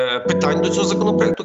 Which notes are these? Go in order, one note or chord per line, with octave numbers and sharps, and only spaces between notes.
F#2 B4
E3 A4
E3 B4
F#2 B4
F#2
E3 B3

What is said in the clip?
питань до цього законопроекту.